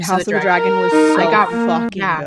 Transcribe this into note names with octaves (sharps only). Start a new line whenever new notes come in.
A#4
D#4
A#3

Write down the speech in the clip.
House House, of the the Dragon, was I so got- fucking yeah.